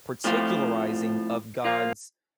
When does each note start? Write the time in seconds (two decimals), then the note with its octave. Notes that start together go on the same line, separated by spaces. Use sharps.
0.24 A2 F3 A3 C4 F4
1.64 F3 A#3 F4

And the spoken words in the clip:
particularizing of God's,